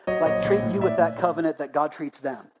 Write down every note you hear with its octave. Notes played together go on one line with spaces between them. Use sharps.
F#3 C#5 D#5
A#1 C#5 D#5
A#1
A2
A2 D5 E5